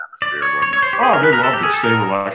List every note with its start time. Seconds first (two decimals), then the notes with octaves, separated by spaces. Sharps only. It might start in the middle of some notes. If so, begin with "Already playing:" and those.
0.22 D5
0.42 C#5
0.62 C#5
0.73 C#5
0.82 C5
0.93 G4
1.03 G#4
1.13 A#4
1.23 B4
1.33 A#4
1.43 A4
1.53 G4
1.63 G#4
1.74 A4
1.84 A#4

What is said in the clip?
atmosphere, wasn't it? Oh, they loved us. They were like,